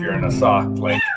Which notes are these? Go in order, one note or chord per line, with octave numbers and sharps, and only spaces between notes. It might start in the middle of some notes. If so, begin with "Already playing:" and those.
Already playing: F3
D3
G#2 C3